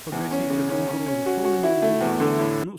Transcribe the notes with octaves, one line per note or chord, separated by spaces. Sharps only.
E2
C#4
C#3
C#4
C#4
C#4
F#4
F#4
E4
A3
E2
D3
A2